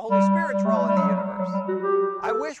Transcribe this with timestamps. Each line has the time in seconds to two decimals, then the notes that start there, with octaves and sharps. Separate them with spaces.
0.11 G3
0.53 G3
0.65 A3
0.76 G3
0.88 G3
0.96 F#3
1.40 F#3
1.54 G3
1.69 F#4
1.83 G4
2.26 A4